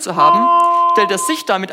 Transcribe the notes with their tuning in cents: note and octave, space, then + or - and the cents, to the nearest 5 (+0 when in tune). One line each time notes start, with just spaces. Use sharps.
F4 -25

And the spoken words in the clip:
zu haben, stellt er sich damit